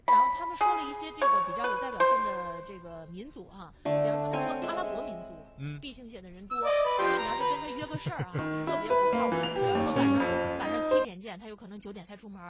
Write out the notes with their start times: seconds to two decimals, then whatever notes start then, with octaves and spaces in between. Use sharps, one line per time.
0.08 B5
0.61 G#4
1.22 C#5
1.64 B4
2.00 C5
3.85 D3 A3
4.33 C4 C#5 G#5
4.62 G#3 E5
6.51 E6
6.65 D5 D#5
6.85 B4
6.99 F3 G4 C6
7.18 A#5
7.41 B4
8.39 D#3
8.67 E4
8.90 B4
9.13 A#3
9.32 E3
9.43 F7
9.56 G4
9.75 D#2
9.96 C#4
10.20 F2
10.64 D#4
10.91 C5